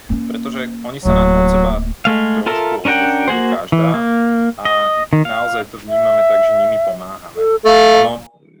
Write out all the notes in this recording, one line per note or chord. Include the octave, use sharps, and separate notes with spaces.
A#3 C#4
D1 F#3 A#3
G#3 A3 F5
F4 A4 A#4 E5
C#4 D4 A#4 F#5 G5
A#3 F#4 G#4 C5
E3
A#3
D#5
D#3
F5
E5
A4
A3 F5